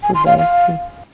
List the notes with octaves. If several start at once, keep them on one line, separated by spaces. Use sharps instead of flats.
G#5
C6
F5
F5